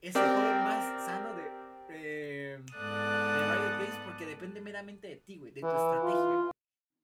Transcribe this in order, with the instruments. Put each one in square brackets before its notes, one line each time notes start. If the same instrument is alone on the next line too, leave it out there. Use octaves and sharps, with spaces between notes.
[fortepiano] C4 G4 A#4 D5 G5
[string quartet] G#2 B3 A4 D5 D#6 F#6
[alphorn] E3
F4